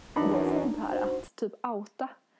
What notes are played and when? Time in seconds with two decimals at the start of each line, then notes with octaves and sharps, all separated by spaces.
0.16 F#2 E3 D4 D#4 B5
0.88 F#4 C5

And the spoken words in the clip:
vår podd här att typ outa